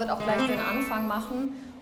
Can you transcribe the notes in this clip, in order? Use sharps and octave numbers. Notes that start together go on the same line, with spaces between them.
G#3
G3
C4
B3
A3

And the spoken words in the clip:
wird auch gleich den Anfang machen